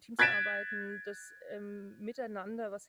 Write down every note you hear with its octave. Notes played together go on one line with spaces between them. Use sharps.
F#6 G#6 A6 B6 D7 E7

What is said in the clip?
Team zu arbeiten, das ähm, Miteinander was